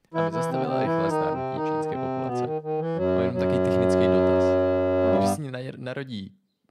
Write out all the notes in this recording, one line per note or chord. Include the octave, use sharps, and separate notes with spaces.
E3 E4
E3 E4
C3 C4
B3
C3 C4
E3 E4
D#3 D#4
C3 C4
D#3 D#4
D#4
C3 C4
B2 B3
D#3
D#3
E3
F#2 F#3
F#2 F#3
A3
G2 G3
B3